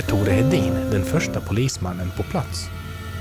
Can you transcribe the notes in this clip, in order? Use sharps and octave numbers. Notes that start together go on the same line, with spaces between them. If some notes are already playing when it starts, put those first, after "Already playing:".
D4
D4
C4
A#2 G3
A#2 G3